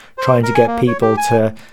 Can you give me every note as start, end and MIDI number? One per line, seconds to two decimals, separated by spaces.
0.18 0.37 72
0.43 0.54 70
0.55 0.66 80
0.67 0.81 58
0.87 0.98 73
1.02 1.15 67
1.17 1.38 80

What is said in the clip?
trying to get people to